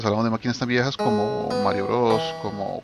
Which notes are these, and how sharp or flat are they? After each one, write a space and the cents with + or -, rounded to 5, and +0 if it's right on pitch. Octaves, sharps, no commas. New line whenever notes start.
G#3 +15
B3 +15
E3 -25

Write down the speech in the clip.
hablamos de máquinas tan viejas como Mario Bros, como